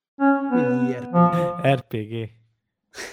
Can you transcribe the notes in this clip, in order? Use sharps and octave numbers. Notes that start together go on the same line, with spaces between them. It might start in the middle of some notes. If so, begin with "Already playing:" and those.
C#4
B3
F3